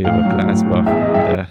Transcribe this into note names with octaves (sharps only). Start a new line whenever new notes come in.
A2 F5
F#3
A2
A2
E2 E5
D#5
G#3
E5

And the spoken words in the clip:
jövök lázba, de,